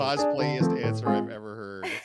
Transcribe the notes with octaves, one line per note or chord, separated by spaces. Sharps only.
D4 G#4
D3
F3 A3 C4
A2
G#3 C4 F4 G#4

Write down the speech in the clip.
cosplayiest answer I've ever heard.